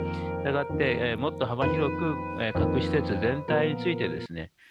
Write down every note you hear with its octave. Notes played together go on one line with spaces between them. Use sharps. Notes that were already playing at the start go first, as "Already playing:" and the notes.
Already playing: F2 D#3 A#3 D#4 A#4
F2 D#3 A#3 D#4
F2 D#3 A#3 D#4 B4
F2 D#3 A#3 D#4
A#2 F3 B3 A#4